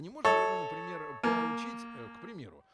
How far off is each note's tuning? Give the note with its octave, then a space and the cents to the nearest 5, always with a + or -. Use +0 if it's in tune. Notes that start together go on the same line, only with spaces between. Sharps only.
A4 +0 C#5 +0 E5 -45
A#3 +0 A#4 -25 G#5 +35